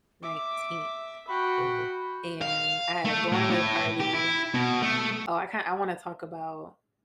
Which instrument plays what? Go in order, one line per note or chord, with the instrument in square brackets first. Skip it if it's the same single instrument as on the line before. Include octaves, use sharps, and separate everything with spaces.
[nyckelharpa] E5 D6
[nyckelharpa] F#4 G5 [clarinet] B5
[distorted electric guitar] F5
A3
A2
A2
G4
E4
B2
A3